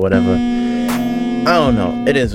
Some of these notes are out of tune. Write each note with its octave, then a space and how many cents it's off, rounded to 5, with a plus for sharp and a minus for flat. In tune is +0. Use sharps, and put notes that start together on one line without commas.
B3 -40